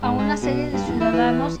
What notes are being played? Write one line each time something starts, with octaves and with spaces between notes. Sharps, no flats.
G#2
G#3
B2
G2
E2
E4
E3